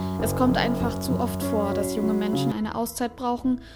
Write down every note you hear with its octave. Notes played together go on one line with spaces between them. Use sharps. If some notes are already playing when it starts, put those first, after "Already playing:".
Already playing: F#2
F#1
F#2
F#2
F#2
C#4
F#3
F#3
C#3